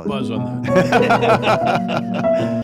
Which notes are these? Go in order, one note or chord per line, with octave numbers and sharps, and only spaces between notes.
G#3
B3
B2
B2
B2 C#5
B2
A#4
G#3 B4
B2
A#4
A#2 B4
A#2
E5
A#2 F5
F#3
A#2
F#3
B3 E5
A#2